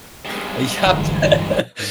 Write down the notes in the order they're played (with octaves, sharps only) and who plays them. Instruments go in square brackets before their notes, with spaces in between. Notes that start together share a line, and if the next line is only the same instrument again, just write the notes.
[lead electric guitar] G2 G#3
[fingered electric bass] D1 G1 E3